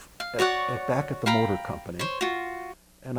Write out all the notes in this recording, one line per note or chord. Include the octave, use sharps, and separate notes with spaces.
F5
F#4 C#5 D5 F#5
F5 G5 A#5 B5
C5 C#5
F4 F#4